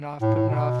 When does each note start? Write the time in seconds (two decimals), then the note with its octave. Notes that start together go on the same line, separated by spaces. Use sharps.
0.21 A2
0.35 A2
0.49 B2